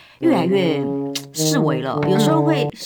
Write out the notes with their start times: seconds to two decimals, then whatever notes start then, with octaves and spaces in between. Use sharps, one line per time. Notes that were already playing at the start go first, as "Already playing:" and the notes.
0.22 C3
0.50 C#3
1.37 D#3
1.94 D3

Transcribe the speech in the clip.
越来越视为了。有时候会